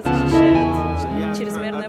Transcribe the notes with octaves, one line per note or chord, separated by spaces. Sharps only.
D2 C#3 F3 B3 F4 A5
E4 A4 D#5 E5
E2 G#5
G#3